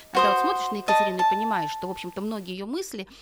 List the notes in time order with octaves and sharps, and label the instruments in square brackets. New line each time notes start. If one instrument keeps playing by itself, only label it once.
[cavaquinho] F#4 C5 D#6
D#5 A5
A5